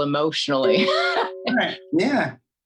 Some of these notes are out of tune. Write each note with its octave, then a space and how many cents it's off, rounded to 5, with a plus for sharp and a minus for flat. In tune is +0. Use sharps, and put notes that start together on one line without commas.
F#4 +35 C#5 +0